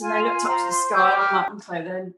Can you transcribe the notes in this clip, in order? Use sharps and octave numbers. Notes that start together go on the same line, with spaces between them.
F4 G#5
G#5
C6
C5 A#5
C6
G4 G6
F6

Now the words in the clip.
And they looked up to the sky. And I'm like, Okay, then.